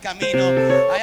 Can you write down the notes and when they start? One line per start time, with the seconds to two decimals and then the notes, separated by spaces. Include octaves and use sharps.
0.22 C5
0.34 C3
0.57 A4
0.70 C#5